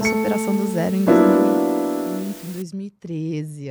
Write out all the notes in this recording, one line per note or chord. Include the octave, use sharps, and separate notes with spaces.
A3 A5 C#7
F#3 A#3 B3 D4 E4 F4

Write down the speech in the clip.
essa operação do zero em 2000 e... Minto, em 2013